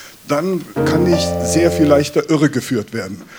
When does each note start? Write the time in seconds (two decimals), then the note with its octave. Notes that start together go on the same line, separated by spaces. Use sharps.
0.76 F2 C#3 A#3 D#4
1.12 D5